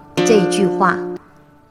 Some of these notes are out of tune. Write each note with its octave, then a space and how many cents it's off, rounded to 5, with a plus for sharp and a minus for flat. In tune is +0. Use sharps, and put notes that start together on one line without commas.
F3 +35 D4 +15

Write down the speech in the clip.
这句话，